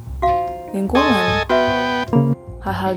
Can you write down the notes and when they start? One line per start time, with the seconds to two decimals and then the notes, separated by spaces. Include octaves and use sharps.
0.22 F#4 F5
0.95 G#4 A4 D#5 G#5 C6 C#6
1.50 B3 F#4 B4 E5 G5
2.13 C#3 A#3 B5